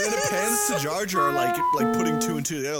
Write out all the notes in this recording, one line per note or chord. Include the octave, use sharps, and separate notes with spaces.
G#4
F4 C#6
F5
B5
A#3 A4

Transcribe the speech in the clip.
And it pans to Jar Jar, like like putting two and two together.